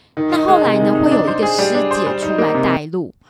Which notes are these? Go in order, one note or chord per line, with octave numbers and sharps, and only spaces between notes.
D#3
D#4
G#3
C3
D#3
D#4
D4
C5
G#4
G3
D4
C5
G3
D#4
A#3
C3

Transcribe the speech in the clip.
那后来呢，会有一个师姐出来带路，